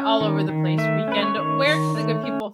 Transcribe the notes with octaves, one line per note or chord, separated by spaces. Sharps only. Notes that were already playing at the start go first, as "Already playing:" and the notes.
Already playing: C#4
D#3
D#3
A3 E5
C#4 B4
C#5
D#3
D#3
A3
C#4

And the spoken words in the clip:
all over the place weekend, where can the good people